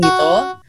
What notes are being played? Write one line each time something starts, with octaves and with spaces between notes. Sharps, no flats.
F#4